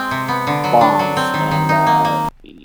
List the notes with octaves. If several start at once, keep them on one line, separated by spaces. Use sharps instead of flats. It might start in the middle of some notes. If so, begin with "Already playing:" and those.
Already playing: G#3 C4
C3
B3
D3
F#3
D4
F#3
C4
D#3
D#3
D#4
A#3
A#3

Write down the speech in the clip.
bombs, and uh,